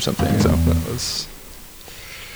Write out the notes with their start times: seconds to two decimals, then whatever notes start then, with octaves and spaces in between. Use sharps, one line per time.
0.19 F2
0.29 G#2
0.40 E2